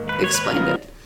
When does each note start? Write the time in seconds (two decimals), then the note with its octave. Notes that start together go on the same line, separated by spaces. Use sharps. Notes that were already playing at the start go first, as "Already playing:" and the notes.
Already playing: G#2 D#3 A#3
0.09 B4
0.24 C#5
0.35 B4
0.45 A#4
0.55 C#3 F3 B3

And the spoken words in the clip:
explained it.